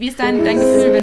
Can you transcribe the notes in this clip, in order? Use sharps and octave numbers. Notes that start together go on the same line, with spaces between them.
G#3
E4
C4
G#3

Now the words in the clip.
wie ist dein, dein Das- Gefühl, wenn